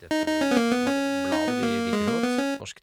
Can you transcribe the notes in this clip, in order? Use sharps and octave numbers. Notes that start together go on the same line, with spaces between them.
D#4
D#4
C#4
B3
A#3
B3
C#4
D#4
B3
A#3
G#3
A#3
B3
C#4